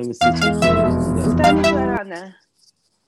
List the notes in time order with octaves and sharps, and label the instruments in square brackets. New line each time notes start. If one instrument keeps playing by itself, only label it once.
[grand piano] E2 [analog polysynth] F5
[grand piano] G#3 [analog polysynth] F5
[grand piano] F1 [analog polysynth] E5
[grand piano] B2
E2
E2
[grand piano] G3 [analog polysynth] F5
[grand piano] E4 [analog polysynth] E5